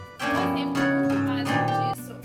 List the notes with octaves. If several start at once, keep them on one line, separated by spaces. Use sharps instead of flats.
A#3 C#4 D4 C#5 E5 G5
F2 B2 E4
C#3 A3 B3 C#5 F#5
G#2 F#3
A#2 D#3 A3 C4 D4 D#4
G4